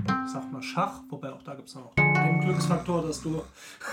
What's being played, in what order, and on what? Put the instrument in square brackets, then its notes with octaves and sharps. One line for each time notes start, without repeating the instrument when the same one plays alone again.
[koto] C4
[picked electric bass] D3 F3 [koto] G#3 [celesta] C#7
[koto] F#4